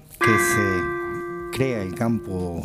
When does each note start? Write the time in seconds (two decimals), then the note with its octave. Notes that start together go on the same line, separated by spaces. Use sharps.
0.21 F4 D6 G6 G#6 B6 C7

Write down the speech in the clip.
que se crea el campo